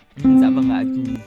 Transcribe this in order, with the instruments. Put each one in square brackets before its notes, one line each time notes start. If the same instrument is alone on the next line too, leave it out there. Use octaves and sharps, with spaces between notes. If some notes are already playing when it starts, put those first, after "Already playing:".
[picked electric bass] C4